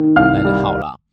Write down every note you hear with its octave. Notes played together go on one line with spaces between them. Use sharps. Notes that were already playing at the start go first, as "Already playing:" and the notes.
Already playing: D#3 A#3
C2 F5 F6
G3